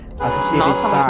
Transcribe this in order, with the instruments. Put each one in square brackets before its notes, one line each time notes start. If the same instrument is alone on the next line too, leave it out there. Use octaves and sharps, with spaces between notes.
[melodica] F#3 C#4 G#4 B4